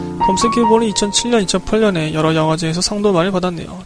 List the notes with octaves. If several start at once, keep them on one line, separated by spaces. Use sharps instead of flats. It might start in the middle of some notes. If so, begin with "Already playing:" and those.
Already playing: F2 D3 F3
A#5
C#6
A#5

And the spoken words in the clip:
검색해보니 2007년, 2008년에 여러 영화제에서 상도 많이 받았네요.